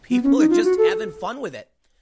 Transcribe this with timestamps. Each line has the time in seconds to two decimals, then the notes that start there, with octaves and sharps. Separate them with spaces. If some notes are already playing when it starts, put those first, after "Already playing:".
0.10 B3
0.23 C#4
0.37 D#4
0.50 F4
0.64 F#4
0.78 A4